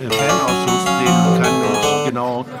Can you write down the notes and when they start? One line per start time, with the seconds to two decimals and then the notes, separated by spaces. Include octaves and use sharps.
0.10 A2
0.19 F5
0.29 C#4 D5
0.48 F#3 G#5
0.67 F#3 F#5
0.86 C#4 F5
1.06 F3 F#5
1.25 A1
1.44 A3 G#5
1.64 G#2
1.74 G#5
1.83 D3 F#5